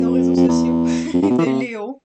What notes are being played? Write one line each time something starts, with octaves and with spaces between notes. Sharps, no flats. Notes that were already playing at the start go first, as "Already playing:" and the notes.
Already playing: F2
F2
E2
F2
G2
B2
E3
C3